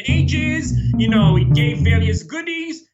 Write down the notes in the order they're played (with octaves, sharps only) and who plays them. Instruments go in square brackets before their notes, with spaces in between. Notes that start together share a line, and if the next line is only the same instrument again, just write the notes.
[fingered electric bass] F1 F2 C#3 B3
B3
B1 A#2
A#3
A3
C#2 B2 D#3
D3
F1 F2 C#3